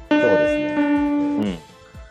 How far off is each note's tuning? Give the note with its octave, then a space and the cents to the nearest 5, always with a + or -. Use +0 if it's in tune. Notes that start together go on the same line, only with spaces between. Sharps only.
D4 +30
D4 -20